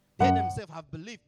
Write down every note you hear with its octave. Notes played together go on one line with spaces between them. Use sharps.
F#2 F#5